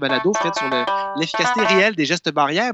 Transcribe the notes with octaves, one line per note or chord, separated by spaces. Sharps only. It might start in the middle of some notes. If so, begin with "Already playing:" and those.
A3
A3
G3
A3
A3
G3
A3
B3
B3
A3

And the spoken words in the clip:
balado, Fred, sur le- l'efficacité réelle des gestes barrières.